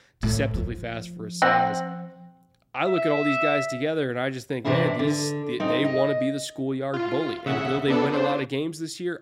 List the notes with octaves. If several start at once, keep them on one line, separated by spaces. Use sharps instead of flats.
A2
F3
C4 F#5
E5
C3 E3 C4 D4 E4
D3
C4 C#4 D#4
D#5
F4
C#3 E5 F#5
B3 D4 A4
D4 C5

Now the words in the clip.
deceptively fast for his size. I look at all these guys together and I just think, man, these they, they want to be the schoolyard bully. And will they win a lot of games this year?